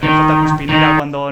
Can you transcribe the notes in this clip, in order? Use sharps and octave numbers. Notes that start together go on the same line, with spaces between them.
D#3
D#3